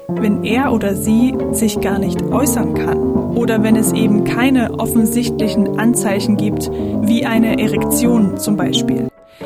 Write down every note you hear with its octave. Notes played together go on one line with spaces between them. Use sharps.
F3
G2
F4
F2
F1
F1
D3
D2
C4
D#2
F1
G#3
D#2
F1
F3
D3
F2
A#3
D#3
D#2
D#2
F2
G1
F3
C3
C2
C2
F3
C3
F4
D#3
F2
F2
D3
D#2
A#3
D3
D#2
D#4
G3
D3
F4
G3
A#2
A#2
D#3
D#2
D#2
G#2
G#1
D4
C3
C2
C2
D3
D2
D4
F3
G2
D#4
D#3
C3
A#3
C3